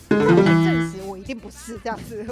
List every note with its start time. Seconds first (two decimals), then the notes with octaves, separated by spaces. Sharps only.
0.11 G#3
0.20 D3
0.29 F3
0.37 G3
0.46 E3